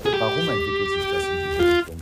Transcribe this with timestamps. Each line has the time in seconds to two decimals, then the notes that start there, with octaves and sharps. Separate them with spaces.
0.06 G#4
0.14 G4
1.59 F4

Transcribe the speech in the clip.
warum entwickelt sich das in diese Richtung?